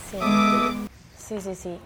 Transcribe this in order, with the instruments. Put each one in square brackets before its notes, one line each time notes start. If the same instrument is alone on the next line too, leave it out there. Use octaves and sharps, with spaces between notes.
[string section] G#3 B3 D6 [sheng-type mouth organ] A4 E5 D#6